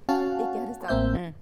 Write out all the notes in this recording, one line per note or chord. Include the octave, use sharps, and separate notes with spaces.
C#4 F#4 F5 F#5 G#5 A5
A1 A#3 C4 E5 G6